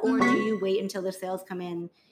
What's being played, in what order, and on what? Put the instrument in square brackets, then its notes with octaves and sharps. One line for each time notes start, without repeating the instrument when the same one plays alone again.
[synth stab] C#3 F#3 G3 B3 C#6 B6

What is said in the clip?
Or Mhm. do you wait until the sales come in